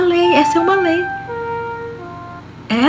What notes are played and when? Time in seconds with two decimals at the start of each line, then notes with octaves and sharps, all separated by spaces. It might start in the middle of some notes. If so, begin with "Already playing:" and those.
0.24 A5
0.59 G5
1.29 A#4
1.99 F4